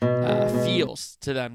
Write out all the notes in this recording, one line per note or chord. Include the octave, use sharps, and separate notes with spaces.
B2
G#3
B2